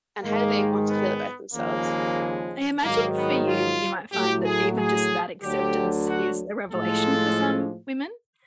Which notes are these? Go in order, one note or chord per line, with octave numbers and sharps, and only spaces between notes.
G#2 D#3 G#3 A#3
B3
D#2 C#3 F3 G#3 A#3
G#2 D#3 F#3 A#3
B3
F4
A2 F#3 G4
G#4
G#4
D2 D3 F#3 G4
F#4
A2 F3 G#3 A4